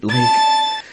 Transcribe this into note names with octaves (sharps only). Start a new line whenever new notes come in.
A5 A6